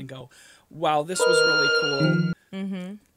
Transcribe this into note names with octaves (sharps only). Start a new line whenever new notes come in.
A#4 B4 D#5 F6
D#3 F3